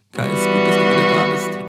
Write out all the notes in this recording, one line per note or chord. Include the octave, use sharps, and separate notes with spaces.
E3 G3 B3 F#4